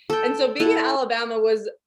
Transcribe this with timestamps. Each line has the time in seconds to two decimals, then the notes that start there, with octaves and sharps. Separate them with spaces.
0.10 A4 G5
0.60 E4 A4 F#5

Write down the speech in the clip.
and so being in alabama was